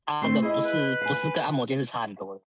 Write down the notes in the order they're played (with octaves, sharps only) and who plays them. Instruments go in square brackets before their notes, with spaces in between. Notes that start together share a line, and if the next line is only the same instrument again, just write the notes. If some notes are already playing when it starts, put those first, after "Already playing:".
[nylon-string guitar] A3 C4 C5 [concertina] C6
[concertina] E4 [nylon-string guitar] G#4 D#5
[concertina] B4
[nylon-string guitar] F5 G#5